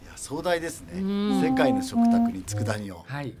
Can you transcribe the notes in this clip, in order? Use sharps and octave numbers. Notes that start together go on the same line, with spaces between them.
C4
A#3
G#2